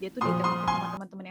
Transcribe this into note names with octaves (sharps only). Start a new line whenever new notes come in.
A#2 F3 C6 D#6
C6 D#6
G#5 C6